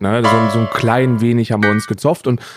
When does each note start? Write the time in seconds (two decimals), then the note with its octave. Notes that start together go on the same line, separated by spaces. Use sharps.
0.24 C#5 D5 E5 F5 B5 C6
1.62 D6 F#6 G6 A#6 B6 C#7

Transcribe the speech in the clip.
ne? So, ein- so ein klein wenig haben wir uns gezofft und